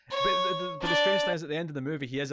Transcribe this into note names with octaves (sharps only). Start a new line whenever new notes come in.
C#5
D4 D5